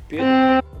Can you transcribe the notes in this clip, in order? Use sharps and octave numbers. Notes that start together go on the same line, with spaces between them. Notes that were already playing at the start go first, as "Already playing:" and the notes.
C4